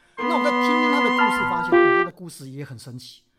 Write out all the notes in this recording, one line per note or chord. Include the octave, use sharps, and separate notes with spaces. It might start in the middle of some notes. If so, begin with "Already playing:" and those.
B3 C6
A5 B5 F6
F4 G4